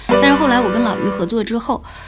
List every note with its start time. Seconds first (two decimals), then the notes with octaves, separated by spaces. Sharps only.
0.09 G2 B4 D5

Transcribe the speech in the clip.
但是后来我跟老于合作之后，